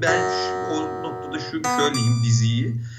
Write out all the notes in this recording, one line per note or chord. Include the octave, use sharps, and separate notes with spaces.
F#2
B3
D6